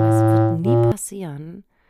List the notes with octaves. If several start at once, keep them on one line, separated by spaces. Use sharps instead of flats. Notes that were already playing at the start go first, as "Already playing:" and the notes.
Already playing: A2
A#2